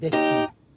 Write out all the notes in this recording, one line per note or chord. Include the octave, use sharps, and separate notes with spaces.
D#2 D#4 G4